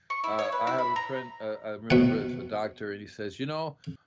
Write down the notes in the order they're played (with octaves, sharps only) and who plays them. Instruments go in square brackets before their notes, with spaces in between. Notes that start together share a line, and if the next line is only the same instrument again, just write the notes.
[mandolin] C#6
E4
C#5
B4
E4
B5
A#5
[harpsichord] B2 F#5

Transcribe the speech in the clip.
uh, I have a friend. Uh, I remember it's a doctor, and he says, "You know."